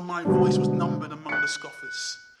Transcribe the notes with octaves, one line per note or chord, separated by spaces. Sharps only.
G#2 B2 D3 F#3 G3 D4
F#6 C#7